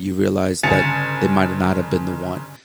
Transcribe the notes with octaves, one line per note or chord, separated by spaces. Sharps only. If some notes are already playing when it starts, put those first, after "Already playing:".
G1 C#3 G#5 A6 C#7 F7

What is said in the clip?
you realize that they might not have been the one?